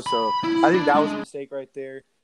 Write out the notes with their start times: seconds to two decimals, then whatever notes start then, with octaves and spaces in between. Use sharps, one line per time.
0.06 B5
0.44 E4
0.74 D4
0.95 G#3